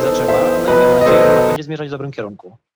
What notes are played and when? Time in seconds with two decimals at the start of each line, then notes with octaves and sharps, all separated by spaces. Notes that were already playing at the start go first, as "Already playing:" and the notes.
Already playing: E3 B3 D#4 A4 C5
0.28 E3 B3 D#4 C5 E5
0.67 C3 F#3 B3 B4 D#5
1.01 D#5
1.06 C3 F#3 B3 A4 C5